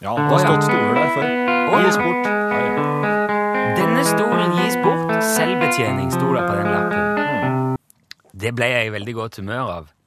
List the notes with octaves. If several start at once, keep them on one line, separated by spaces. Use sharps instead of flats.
D3
G#3
B3
E4
B3
F4
G#3
B3
G#3
B3
D3
G#3
G#3
C4
E3
G#3
F3
B3
E3
A3
B3
F4
C3
F3
F3
G#3
G#3
D4
C3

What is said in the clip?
Ja, Det har har stått stoler der før. Oh, Gis ja. bort. Ja, ja. Denne stolen gis bort. Selvbetjening sto det på den lappen. Det ble jeg i veldig godt humør av.